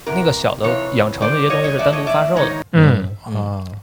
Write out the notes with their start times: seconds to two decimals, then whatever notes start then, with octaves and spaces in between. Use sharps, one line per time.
0.06 E2 C3 A#4
0.64 F2 C3 E3 C#5
1.21 G2 D3 C5 D5
1.50 C#5 D#5
1.64 C#5 D#5
1.78 A2 E3 D5 E5
1.93 C#5 D#5
2.07 D5 E5
2.36 G#2 D#3 C#5 D#5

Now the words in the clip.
那个小的养成的这些东西是单独发售的，嗯，啊，